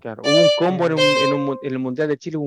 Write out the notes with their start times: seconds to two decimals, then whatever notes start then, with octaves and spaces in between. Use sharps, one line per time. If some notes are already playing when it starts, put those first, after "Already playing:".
0.25 D5
0.97 C5